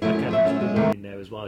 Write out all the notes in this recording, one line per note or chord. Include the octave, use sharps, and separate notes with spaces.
F3 F#3 A3 E4
C#4
F3 F#3 E5
C#4
G#3
C3 D#3 E3 A3